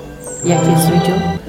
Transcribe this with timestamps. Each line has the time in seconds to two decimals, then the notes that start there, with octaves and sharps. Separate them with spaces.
0.40 C3 D#3 E3 E4 G5
0.78 F2 G4 B6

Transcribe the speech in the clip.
Y aquí estoy yo